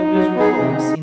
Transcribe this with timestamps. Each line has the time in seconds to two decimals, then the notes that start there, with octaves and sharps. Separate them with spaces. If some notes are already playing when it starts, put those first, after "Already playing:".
Already playing: D#4
0.14 F#3
0.36 B3 D#4 G#4
0.59 C3 D#4